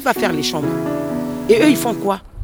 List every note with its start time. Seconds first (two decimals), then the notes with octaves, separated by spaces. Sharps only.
0.16 E2 F#4
0.63 C#3 E3 E4
0.86 D4
1.09 E2
1.57 C#3 E3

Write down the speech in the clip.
va faire les chambres? Et eux, ils font quoi?